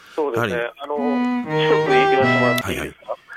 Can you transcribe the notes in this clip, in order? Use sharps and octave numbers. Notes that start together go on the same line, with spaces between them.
B3
D#3 A#4
G4
B2 E5